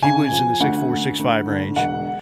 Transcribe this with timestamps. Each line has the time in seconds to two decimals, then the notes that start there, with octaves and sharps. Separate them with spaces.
0.03 C#3 G#5
0.31 F3
0.60 D2 F#5
0.90 D2
1.19 D2
1.48 D3
1.76 E1 F#5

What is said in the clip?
he was in the six four, six five range.